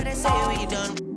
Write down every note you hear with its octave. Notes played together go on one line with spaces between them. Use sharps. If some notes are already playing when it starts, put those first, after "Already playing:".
C#5 F#5 G#5 C6 D#6